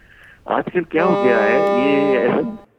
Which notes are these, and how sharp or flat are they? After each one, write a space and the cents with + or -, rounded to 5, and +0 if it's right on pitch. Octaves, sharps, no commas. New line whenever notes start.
G3 +35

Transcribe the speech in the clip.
आजकल क्या हो गया है? ये एफएम